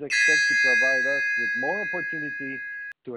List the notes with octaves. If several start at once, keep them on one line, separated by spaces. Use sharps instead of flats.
G#6 A6 B6 C7 D#7 E7